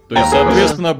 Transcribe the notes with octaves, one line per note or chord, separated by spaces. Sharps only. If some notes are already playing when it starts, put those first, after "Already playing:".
D#2 G5 A#5
G#4 B4
A#3 G#4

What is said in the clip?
То есть, ну, соответственно, да.